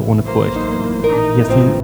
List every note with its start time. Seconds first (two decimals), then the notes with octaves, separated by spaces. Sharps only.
0.23 F#3 A#3 C5
0.55 D#4
1.04 A#1 D#4 A#4
1.48 D#3 F3 C4